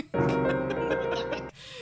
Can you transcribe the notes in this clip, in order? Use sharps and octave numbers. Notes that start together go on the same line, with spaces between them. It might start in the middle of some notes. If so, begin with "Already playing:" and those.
C#2 C3 D#3 F#3 A#4
A#4
C5
A#4
C5
A#4